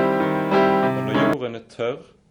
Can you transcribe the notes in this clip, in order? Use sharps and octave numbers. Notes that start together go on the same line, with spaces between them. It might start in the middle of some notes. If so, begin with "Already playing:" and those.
Already playing: D#3 G3 C4 E4 G4
D#3
G3 C4 E4 G4
C3
D#3 G#3 C#4 E4